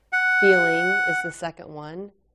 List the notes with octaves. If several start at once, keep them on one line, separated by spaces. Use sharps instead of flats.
F#5